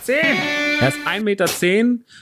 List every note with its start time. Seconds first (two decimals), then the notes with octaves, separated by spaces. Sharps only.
0.24 C#4
0.32 F#4
0.41 D4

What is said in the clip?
Zehn. Er ist 1,10 Meter zehn